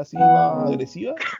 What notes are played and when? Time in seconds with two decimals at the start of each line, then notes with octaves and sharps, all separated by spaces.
0.16 E3 B3 F#5
0.48 C#3 G#3 B3